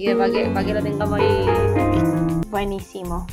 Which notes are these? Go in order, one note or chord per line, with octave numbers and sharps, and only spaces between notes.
A#3 G#4 A#4
A#3
A4 B4
F#2
F3
D3
F#2
G2 A4 B4
G2
G#4 A#4
G2
C4 D#4 F4
E3
E3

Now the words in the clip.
que para que, para que lo tengamos ahí visto. Buenísimo,